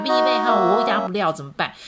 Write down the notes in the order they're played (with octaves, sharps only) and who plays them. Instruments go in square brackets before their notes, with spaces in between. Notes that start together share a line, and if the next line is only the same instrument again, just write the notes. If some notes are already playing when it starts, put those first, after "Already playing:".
Already playing: [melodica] D#4
F#4 D#5
A#3 E5
C#4